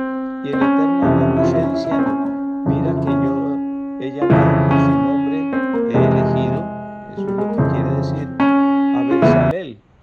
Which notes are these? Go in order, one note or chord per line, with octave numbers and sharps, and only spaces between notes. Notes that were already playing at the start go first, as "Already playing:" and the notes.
Already playing: C4
C4
C#4
F2 C3 E3
E4
F4
E4
C#4
E4
E4
C#4
C4
C#4
C#4
F2 C#3 E3
F4
E4
C#4
F4
F2 C#3 E3 E4
C#4
C4
A#3
F2 C3 E3 G#3
G3
G3
G#3
A#3
F2 C#3 E3 C4
C#4
F4
E2 C#3 E3 E4